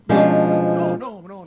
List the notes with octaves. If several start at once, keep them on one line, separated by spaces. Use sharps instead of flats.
B2 F3 G#3 C#4 D4